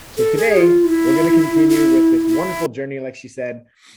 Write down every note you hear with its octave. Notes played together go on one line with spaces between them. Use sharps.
A4
G#4
F4
E4
E4
E4